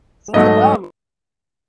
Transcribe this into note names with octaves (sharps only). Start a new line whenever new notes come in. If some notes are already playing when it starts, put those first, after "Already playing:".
G#2 F#3 A3 D#5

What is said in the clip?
nos topábamos.